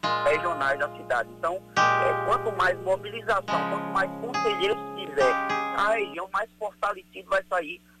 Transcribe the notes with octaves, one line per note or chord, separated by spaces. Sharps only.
A#2 G#3 F4
A#2 G#3 G4
C#3 F3 G#3
G#4
C#3 G#3 G4
G#4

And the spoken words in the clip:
regionais da cidade. Então, é, quanto mais mobilização, quanto mais conselheiros tiver, a região mais fortalecida vai sair